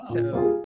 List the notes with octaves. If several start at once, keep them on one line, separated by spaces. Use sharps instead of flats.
A#2
G3 A#3 F4 G#4